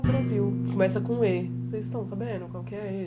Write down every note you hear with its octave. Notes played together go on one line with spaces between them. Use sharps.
B2 F3 A#3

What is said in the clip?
Brasil. Começa com E. Vocês estão sabendo qual que é